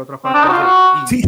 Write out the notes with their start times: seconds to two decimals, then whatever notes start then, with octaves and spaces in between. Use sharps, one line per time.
0.25 C4
0.34 D4
0.43 D#4
0.48 F#4
0.52 F4
0.62 F#4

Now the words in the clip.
otra cosa que hacer. Y,